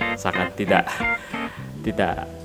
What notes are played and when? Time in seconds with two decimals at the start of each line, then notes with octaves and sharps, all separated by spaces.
0.01 A#3 F4 A4 C5 D#5
0.33 C4 F4 C5 D#5
0.67 F3 A3 C#4 F4
1.00 A#3 F4 A#4 F5
1.33 A#3 C#4 A4 D#5